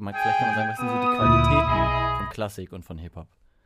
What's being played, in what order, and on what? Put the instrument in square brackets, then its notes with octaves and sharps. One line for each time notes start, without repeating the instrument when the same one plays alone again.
[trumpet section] G#4 G#5 [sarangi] G5
[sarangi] B3 [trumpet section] D#6
[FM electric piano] D2 A#2 [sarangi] E4
[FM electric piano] B1 [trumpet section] G#4 D#5